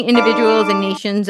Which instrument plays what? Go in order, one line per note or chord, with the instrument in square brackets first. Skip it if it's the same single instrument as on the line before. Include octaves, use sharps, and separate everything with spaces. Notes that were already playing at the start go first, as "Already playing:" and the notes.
[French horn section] G#3 D#4 [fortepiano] D4 B4 F5 [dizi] A5 [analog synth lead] D6